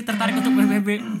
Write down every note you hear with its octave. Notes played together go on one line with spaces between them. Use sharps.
G#3
G3
C4
C4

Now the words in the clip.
tertarik untuk PBB